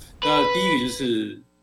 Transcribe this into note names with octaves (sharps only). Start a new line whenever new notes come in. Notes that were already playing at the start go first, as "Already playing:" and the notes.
B4